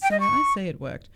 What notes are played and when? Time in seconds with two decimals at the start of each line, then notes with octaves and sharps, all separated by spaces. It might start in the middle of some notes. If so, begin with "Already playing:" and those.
0.03 G5
0.11 D#5
0.20 C#6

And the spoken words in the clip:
So I say it worked.